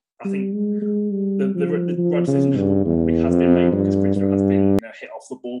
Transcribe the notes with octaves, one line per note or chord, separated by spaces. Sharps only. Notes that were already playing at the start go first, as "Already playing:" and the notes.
G3
G#3
G#3
G3
F3
F3
C#3
G2
E2
F2
G2
G2